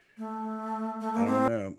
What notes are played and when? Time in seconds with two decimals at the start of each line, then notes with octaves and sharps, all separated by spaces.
0.18 A3
1.00 A3
1.13 A#3
1.27 C4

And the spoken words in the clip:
I don't know.